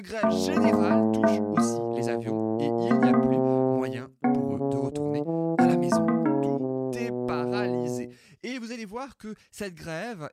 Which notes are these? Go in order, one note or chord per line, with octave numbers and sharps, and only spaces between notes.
F#2 A3
G#2 A#3
A3
A#3
A2 A3
G#2 A3
A#2 A#3
A2
A#2
C3 A#3
B3
A#3
C#3 B3
C#3
D3
E3
F3 B3
E3 A3
A#3
C#3 D#4
C3
B2